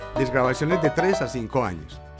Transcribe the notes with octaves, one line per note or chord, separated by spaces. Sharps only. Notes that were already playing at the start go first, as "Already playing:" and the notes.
Already playing: G3 B4 D#5
D#4
G3
D#4 C5 E5
D#5 F#5
D#4 F#5 A5
E5 G5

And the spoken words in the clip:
desgrabaciones de 3 a 5 años.